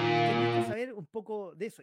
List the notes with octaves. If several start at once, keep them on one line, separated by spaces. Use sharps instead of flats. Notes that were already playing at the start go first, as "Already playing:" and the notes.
Already playing: A#2 D#3